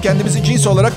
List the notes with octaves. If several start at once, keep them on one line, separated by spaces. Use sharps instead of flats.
D3
D3
C#3
D3
C#3
B2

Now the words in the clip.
kendimizi cins olarak